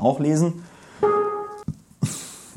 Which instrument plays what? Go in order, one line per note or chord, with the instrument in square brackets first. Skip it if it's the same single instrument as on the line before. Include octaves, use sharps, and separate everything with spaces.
[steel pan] G#4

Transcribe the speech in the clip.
auch lesen